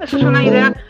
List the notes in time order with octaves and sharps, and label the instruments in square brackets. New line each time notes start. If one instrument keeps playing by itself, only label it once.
[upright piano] C#4
[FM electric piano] C#3 [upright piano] B3
[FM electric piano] G#3 C#4 E4 A4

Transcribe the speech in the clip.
Eso es una idea